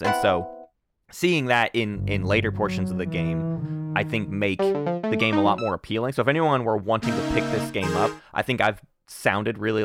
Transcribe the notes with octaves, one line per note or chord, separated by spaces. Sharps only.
B3 C4 E4 F#5
G1
F#3
E3
D#3
G3
D3
F3
A3
D6
D#4
F#3
E6
C#3 A#3 D#4 E5 G6
D#3 G#4 A#4 C6 G6 E7